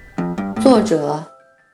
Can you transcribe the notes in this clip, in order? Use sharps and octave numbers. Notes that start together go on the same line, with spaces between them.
F2
G2
A2
A2